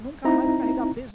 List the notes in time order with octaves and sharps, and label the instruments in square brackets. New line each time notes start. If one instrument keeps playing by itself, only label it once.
[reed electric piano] C4 D#4 E4 A#5